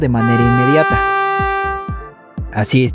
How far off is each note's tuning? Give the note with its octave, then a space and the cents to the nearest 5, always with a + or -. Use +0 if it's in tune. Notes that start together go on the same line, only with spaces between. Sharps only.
G4 +0